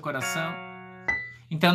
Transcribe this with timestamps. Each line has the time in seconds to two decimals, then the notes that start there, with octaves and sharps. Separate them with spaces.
0.21 F#3 C#5 F5
1.08 B6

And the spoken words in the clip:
coração? Então